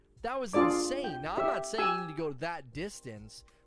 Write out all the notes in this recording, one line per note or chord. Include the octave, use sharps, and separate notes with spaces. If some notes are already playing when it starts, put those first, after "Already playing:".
D4 F4 G#4 D5 D6
G5
G4 E5
G4 G#5 E6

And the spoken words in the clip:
That was insane. Now, I'm not saying you need to go that distance,